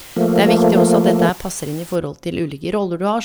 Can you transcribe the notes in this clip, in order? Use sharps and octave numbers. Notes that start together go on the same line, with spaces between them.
F3 A3 A#3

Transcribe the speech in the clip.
Det er viktig også at dette passer inn i forhold til ulike roller du har,